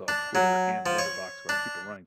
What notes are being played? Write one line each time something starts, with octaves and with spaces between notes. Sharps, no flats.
D4
F#3
F3
C#5
D4